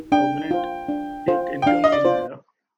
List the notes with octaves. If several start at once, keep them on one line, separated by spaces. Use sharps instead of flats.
D4 G5
F4 C5
D4
F4 C5
G5
D4 F5
D#5
D5
F4 C5